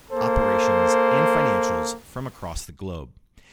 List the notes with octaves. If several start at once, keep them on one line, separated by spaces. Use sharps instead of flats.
A#3 A4 C5